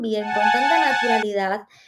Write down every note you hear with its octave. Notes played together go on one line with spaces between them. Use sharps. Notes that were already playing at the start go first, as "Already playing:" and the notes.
F#5 G#5 A5